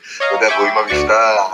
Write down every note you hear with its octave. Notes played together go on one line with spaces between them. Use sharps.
C#5 D#5 F5 A#5
E5 G5 G#5 B5 C#6 D6
D2 F#4 D5 C#6 C#7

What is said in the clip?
לא יודע, והוא עם המבטא